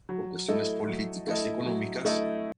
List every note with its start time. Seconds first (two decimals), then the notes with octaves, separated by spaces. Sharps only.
0.09 F#3
0.48 A3 E4 A4 D#5
0.87 F#3
1.27 A3 E4 A4 D#5
1.66 F#3
2.05 A3 E4 A4 D#5